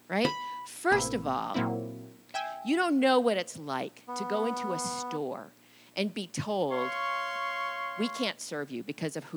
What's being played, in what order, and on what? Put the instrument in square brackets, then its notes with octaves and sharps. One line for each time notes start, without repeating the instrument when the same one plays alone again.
[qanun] B5
[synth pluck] A1 C3 A#3 B5 E6
A#2 F#3 A#3 C4 E4
E5 G5 G#5 E6
[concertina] B3
[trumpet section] C#5 F5 C6 C#6